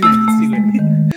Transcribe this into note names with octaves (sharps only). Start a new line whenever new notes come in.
A3 E6
A3
G#3
D#3